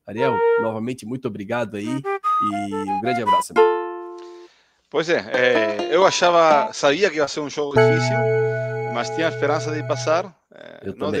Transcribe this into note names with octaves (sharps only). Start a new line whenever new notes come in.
A#4
D#4
G4
D#6
F5
A4
G#5
F5
B5
F4 A4
C5
E4
F4
B5
A3
B2 A4 E5 G#5 F#6 C#7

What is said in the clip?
Ariel, novamente, muito obrigado aí e um grande abraço, amigo. Pois é, é eu achava, sabia que ia ser um jogo difícil, mas tinha a esperança de passar, é, não também.